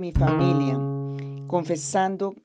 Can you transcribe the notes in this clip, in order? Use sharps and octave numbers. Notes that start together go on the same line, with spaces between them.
C#3
D#3
C#3